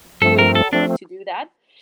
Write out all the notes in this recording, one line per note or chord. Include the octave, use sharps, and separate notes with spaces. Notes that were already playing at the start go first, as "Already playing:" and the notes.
G2 F3 A3 C4 A4
A#4
A4
F3 A3 C4 D4